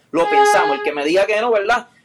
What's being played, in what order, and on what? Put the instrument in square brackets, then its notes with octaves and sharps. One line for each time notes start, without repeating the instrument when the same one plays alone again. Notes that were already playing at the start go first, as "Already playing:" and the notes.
[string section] G#4